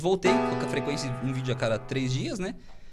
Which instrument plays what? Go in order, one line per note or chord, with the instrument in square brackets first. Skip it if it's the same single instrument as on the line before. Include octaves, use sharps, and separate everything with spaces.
[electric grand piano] B2 B3 G4 G#4 E5 A5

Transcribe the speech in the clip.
Voltei com a frequência de um vídeo a cada 3 dias, né?